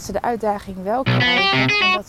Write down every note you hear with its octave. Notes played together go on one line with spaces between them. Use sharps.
B1
B3
G4
C3
G#4
F#4